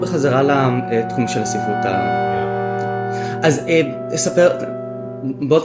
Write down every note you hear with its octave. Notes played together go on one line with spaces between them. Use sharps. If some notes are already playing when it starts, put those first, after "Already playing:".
Already playing: A#2 F#3
F#5
A#2 G3
F#5
F#5
B2 G3 E5